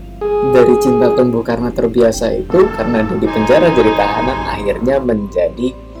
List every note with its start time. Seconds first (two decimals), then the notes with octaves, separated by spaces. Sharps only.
0.21 G#4
2.49 F#1 A#3 A4
3.27 A2 D#4 C5 G#5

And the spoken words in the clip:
dari cinta tumbuh karena terbiasa itu karena dia di penjara jadi tahanan akhirnya menjadi